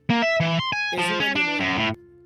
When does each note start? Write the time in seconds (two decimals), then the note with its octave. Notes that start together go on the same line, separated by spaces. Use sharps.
0.10 A#3
0.22 E5
0.40 E3
0.59 C6
0.73 G#5
0.98 F3
1.20 C#4
1.36 D4
1.60 F#2
1.77 A2